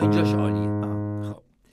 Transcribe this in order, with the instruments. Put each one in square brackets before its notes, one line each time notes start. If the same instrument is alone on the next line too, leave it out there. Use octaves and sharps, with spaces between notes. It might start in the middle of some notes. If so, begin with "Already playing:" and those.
[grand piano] G#2